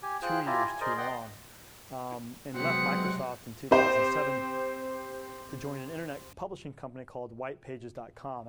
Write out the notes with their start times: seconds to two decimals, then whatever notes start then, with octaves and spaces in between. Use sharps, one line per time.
0.03 G4 G#5
0.22 F4 G#4 C5 G5 F#6
0.47 E4 F4 G4 D5 G#5 A#5
0.67 G#5
0.81 G#4 A#4 C5 D5 D#5 G#5
0.98 D5 D#5 F#5 G5 C6
2.54 C3 F#3 G#3 B3 C4 F#4 F#5 C#7
3.71 C4 G4 C5